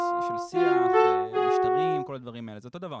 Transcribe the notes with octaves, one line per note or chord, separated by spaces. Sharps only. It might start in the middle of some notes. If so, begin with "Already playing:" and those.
Already playing: F4
F4 F#4
A4
F#4 G#4